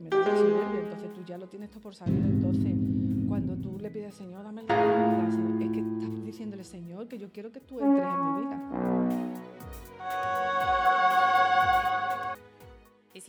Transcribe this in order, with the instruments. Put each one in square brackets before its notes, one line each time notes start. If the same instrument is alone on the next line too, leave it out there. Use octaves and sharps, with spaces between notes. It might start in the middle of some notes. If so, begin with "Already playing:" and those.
[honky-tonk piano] G4
G#3
[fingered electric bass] A#1 E2 G#2 C3
[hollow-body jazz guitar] A2 F4 G#4 F5 A#5
[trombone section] C#4
B1
[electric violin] C#5 F#5